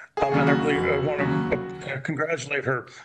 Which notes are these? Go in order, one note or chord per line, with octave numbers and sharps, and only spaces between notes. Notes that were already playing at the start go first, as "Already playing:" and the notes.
G#4
D#2 C#3 F#3
F#4
F1
D#2 C#3 F#3